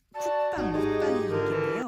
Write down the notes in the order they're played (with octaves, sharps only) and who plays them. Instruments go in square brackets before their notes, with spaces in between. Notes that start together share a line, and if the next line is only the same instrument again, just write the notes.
[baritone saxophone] F#4 [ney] D5 [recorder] A5
[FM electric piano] G#1 G#2 F#4 [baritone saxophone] F#3 [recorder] D#4
[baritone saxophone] G#3 [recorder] D#4 [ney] G4
[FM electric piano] G#2 F4
[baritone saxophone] D3 [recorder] A#4
[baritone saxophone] E3 [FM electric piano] A5